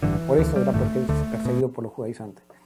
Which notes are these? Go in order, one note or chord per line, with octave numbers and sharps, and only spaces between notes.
A1 G2 D3 E3
D2 D3 E3
G3
A1 G2 D3 A3
D2 D3 A3
B2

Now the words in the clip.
Por eso era perseguido por los judaizantes.